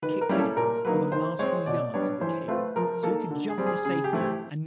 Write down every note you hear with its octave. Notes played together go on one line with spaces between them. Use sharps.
D#3 B4
A#4
G3 A#3 C#4 E4
A4
A#2 A#4
F#3 A#3 D#4 B4
D#3 C5
G#3 C4 C#5
B2 D5
G3 B3 D4 C#5
E3 C5
A3 C4 F4 B4
F3 A#4
A#3 D#4 A4
D3
G#4
G3 C4
G#4
C#3 G#4
G4
E3 A3 C4 E4
G4